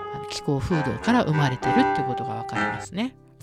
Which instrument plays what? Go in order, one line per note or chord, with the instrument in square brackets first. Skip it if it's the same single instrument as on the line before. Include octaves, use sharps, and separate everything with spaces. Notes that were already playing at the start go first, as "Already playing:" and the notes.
Already playing: [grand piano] G#4
[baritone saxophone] F2
F#2
G2
[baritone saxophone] G2 [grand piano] G4
[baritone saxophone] G#2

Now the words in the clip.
気候風土から生まれてるっていうことが分かりますね。